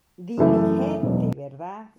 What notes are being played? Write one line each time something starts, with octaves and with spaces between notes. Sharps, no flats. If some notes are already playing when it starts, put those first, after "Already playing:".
F#2 C#3 E3 A3 E4
E1 E2 B2 F#3